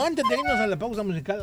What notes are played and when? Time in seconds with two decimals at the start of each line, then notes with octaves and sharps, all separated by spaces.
0.24 C6
0.30 D#5
0.37 C6
0.44 F#5